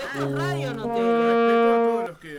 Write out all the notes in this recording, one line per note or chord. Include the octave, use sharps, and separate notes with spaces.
C#3
A#3